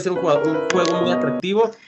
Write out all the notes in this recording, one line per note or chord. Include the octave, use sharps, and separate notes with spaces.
C#4 B4
A#4
E4
B4
G3 C#5
D#5
B2
D#5